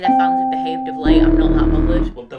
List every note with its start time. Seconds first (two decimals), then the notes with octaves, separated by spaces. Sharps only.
0.05 C4 G5
1.05 D#1 D#4 E4